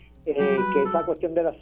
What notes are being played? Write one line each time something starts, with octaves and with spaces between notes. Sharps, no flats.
F#3 G3 F#4 G4
B4
A4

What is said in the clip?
que esa cuestión de las...